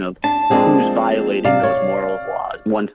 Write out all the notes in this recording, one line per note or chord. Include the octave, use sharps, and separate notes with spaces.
D4 A5
F3 G#3 A#3 C4 D4 G#4
C3 D5 F5
C#5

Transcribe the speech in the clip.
of who's violating those morals laws once